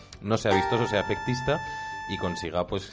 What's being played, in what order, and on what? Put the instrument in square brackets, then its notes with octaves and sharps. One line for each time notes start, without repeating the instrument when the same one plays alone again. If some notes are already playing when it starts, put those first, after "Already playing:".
[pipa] G4 A#4 [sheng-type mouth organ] A5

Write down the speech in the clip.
no sea vistoso, sea efectista y consiga pues...